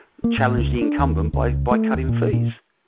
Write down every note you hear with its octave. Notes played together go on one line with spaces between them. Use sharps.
A#3
A2
C#2
D4
D#2
C#2
A3
D#2
A#2
A#2